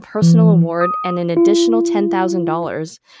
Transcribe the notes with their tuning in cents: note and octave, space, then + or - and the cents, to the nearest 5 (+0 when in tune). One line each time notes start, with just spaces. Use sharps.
E3 +30
D#6 +5
F4 -45